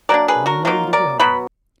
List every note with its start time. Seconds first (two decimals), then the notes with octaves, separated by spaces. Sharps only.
0.09 F#3 A#3 D4 A#4 D5
0.28 G#4 B4
0.46 F#4 A#4
0.65 F#3 A#3 D#4 F4
0.93 A#4 D5
1.19 B2 F#3 B3 B5